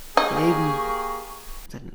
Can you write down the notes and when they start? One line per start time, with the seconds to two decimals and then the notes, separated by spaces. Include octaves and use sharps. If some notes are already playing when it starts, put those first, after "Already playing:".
0.17 A#3 D#4 G4 G#4 C#6